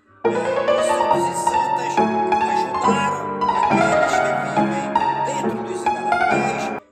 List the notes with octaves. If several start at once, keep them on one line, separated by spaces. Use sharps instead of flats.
A#2 F3 G#3 A#4
B4
C5
C#5
D5
D#5
A5
A#5
F#2 C#3 F3 A#5
A#5
A5
A2 F#3 A3 G#5
G#5
A5
C6
G2 D3 G3 A#3 B5
B5
A#5
A5
G#5
D#2 C#3 E3 G3 G5
E5
F5
D#5
F5
F#5
C#2 C#3 E3 G#3 G#5
A#5
A5
A#2 F#3 A3
G#5
F5
F#5
D2 C#3 F3 G#3 G5